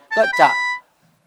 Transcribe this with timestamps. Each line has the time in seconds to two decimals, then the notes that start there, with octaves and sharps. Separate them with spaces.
0.12 A5
0.22 G5
0.33 B5